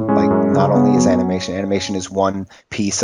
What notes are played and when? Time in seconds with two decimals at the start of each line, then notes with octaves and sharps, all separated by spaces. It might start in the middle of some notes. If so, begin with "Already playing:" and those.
Already playing: A2
0.09 G#3 C#4
0.30 F#2
0.53 C#3
0.75 B3
0.97 F#3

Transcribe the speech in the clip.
like not only is animation animation is one piece